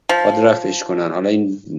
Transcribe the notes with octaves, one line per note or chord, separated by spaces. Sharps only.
F3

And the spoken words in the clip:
باید رفتش کنن. حالا این